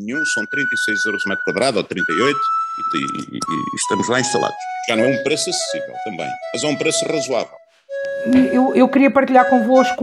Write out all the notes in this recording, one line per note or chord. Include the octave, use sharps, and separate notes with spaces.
F#6
F#6
F#6
E6
C#6
E6
E6
C#6
B5
G#5
F#5
C#5
E5
F#5
E5
C#5
F#5
F#5
E5
C#5
C#5
F#5